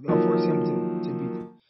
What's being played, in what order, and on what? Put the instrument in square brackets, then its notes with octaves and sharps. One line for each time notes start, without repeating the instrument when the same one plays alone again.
[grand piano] D#3 F3 F#3 A#3